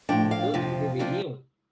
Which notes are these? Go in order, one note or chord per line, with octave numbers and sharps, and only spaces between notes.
A2 F3 D4 G5
F5
F2 C3 F3
C3 F3 D4 F4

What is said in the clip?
o tanto que deveriam